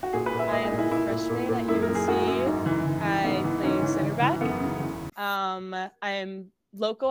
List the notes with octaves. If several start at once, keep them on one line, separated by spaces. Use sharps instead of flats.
F#4
A#2 G#4
B4
A#2
E5
A#2 D#5
G#4
A#2
E4
A#2 E4
A#2
A#2
A#2
F#2 E4
A#4
F#2
G#4
F#2 F#4
F#2
G#2
E3
E3
E3
G#2 B3
E3
G#2 C#4
E3
E3
E3
F#2 B3
C#3
E2